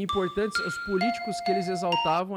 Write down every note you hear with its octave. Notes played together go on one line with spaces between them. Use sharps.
D6
F6
F5
F5
A#5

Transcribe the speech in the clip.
importantes, os políticos que eles exaltavam,